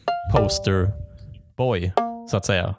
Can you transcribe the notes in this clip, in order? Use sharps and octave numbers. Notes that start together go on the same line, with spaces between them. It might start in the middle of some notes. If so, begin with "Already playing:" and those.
F5
G3
A#3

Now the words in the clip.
poster boy, så att säga.